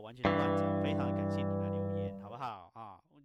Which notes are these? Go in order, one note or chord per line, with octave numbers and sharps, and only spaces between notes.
G2 E3